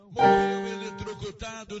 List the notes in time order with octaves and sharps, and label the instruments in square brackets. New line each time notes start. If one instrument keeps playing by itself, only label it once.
[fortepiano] G3 A#4 G5